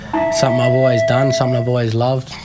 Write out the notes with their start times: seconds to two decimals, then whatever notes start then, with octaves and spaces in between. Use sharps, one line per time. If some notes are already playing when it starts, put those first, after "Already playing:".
0.13 D#4 E4 E5 A#5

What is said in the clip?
something I've always done, something I've always loved.